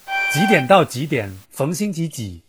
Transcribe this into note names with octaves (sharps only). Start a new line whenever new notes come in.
G5